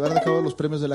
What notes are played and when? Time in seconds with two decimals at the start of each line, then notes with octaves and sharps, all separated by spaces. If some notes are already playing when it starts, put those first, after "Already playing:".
0.06 C#5
0.11 E5
0.16 F5
0.21 E5
0.27 F#4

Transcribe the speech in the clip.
van a acabar los premios de la